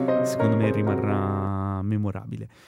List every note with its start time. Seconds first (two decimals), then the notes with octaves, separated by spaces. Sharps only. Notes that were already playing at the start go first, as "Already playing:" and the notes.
Already playing: C3 F#3 C#4 C#5 F5
0.08 C5 D#5
0.16 C3
0.39 C#4 A#4 C#5
0.63 C3 G#4 C5
0.87 C3 F#4 A#4
1.10 C3 F#4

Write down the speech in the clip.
secondo me rimarrà memorabile.